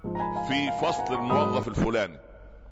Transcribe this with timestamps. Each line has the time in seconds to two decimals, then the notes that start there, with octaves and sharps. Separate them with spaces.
0.04 G#2 F3
0.15 A#5
0.20 G#5 B5
0.36 F5 G#5
0.51 F5
0.67 F5
0.78 F#5
0.88 F5 G#5
0.99 F#5 A#5
1.14 A#5 C#6
1.30 G#2 F#3 B5 D#6
1.40 B5 D#6